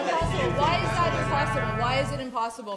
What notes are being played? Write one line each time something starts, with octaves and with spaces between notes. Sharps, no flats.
E1 G2 C#3 A3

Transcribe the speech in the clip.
impossible? Why is that impossible? Why is it impossible